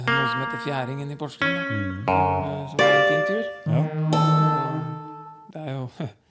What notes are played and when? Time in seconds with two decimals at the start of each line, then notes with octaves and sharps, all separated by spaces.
0.08 A#3
1.42 C#4
2.08 F#2
2.79 F#4 G4 D5 F5
3.66 D#3
4.13 A4